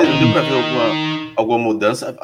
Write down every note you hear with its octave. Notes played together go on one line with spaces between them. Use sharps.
D#4 A#4